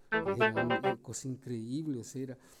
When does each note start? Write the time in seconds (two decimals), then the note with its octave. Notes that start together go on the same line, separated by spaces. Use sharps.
0.12 E2 E3 A3
0.26 G3
0.41 A3
0.55 E2 E3 G3 C4
0.70 G3 C4
0.84 G3 C4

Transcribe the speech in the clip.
era una cosa increíble, era